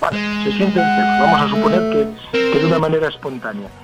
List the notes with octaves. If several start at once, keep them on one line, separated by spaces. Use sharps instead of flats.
G#3
F#5
A3
C4 A#4